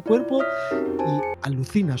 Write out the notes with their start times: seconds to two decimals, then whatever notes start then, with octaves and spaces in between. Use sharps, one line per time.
0.06 E4 F4 D5
0.39 C#5 E5 D#6 F6 B6
0.71 C4 C#4 D#4 F#4 G4 A#4
0.99 C5 G#5 A5
1.19 G#4 C#7